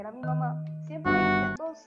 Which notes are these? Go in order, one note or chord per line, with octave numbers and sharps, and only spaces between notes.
D#3
G1 F#4